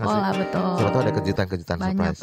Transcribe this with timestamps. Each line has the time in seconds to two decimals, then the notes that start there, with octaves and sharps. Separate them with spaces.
0.10 G3
0.32 C4 D#4 A#4 D5
0.56 G3
0.78 C4 D#4 A#4 D5
1.01 D#3